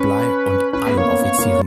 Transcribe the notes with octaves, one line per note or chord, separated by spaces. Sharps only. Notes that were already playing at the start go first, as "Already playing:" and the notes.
Already playing: C#4 B4
C#4 B4
B3
A#3 C#5
A#3
A#3